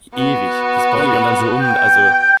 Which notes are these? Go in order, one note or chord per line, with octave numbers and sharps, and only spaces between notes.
B3 F#4
G5